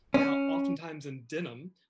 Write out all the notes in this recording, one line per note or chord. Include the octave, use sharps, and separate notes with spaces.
C#4